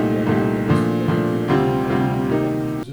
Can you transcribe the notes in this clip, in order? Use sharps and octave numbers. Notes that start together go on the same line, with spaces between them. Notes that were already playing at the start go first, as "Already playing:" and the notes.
Already playing: C2 A#2 A3 D#4 G4
C2 A#2 A3 D#4 G4
A#2 F3 A3 D4
A#2 F3 A3 D4
D2 C3 G3 C4 F4
D2 C3 G3 C4 F4
C3 D#3 A#3 D#4